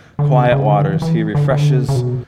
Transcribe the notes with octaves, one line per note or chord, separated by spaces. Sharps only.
D3
C#3
C#3
D3
E3
E3
D3
D3
C#3
C#3
B2